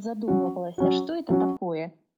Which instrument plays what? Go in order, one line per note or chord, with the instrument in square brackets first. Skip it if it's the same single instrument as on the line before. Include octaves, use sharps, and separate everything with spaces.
[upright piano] F#3 C#4 F#4
F#3 C#4 F#4
F#3 C#4 F#4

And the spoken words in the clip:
задумывалась, а что это такое?